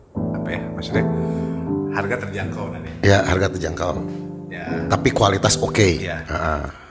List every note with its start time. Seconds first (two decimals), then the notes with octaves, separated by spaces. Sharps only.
0.15 B1 A2 E3 A3 D4
0.90 F1 E2 C3 E3 A3
1.67 G2 D3 G3
2.41 B1 A2 E3
3.16 G#1 F#2 D3 F#3
3.92 G2 D3 F3
4.67 F#1 E2 C#3 E3
5.42 D#2 D#3 G3 B3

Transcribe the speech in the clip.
apa ya? Maksudnya harga terjangkau Nan ya. ya harga terjangkau Ya, tapi kualitas oke Iya. Heeh.